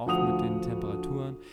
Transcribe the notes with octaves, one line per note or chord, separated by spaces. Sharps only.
D2 F3 F#5 D#6 F7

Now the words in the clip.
auch mit den Temperaturen.